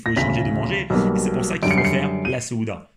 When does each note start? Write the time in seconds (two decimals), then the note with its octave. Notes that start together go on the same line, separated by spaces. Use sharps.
0.06 A#6
0.16 E1 D2 C#3 B6
0.90 B1 B2 G3 A#3
1.63 F#2 D3 G3 D7
1.71 C#7
1.78 C7
1.85 C#7
2.25 D#7